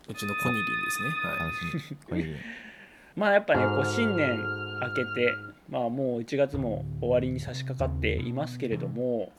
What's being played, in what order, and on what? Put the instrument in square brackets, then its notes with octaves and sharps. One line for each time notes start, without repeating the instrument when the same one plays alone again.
[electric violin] D#6 A6
[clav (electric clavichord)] G#2 [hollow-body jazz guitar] D#4 F#4 A4 [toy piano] C5 F#5 G#5 [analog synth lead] F6
[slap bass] D1
C3
D#2 C#3 C4
B2
C3 E3